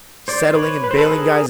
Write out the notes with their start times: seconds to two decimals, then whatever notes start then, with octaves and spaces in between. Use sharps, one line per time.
0.28 C5 D5
0.55 B4 C#5
0.84 B4
0.91 C5
0.97 A4 B4
1.11 G#4 A#4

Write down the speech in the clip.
settling and bailing guys